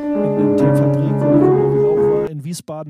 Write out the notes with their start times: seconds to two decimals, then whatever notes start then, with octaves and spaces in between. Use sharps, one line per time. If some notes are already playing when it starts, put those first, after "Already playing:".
Already playing: D4
0.15 G#3
0.37 G#2
0.60 C#3
0.82 C#3
1.06 G#3
1.21 D4
1.29 C#3 E4
1.41 F#4
1.51 C#2 G#4
1.74 C#2
1.97 C#2